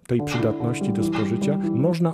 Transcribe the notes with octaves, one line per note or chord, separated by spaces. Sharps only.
D3
E4
D3
G3
E3
G3
G3
E3